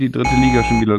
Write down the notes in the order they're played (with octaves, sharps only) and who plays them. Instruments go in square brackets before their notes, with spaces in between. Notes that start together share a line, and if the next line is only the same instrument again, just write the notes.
[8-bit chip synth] A#1 G#5 C#7